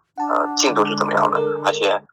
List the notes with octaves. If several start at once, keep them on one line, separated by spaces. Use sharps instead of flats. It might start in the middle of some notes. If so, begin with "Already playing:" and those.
D4 F#5 A5
D3 G#3
A4 A#4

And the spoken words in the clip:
呃进度是怎么样的，而且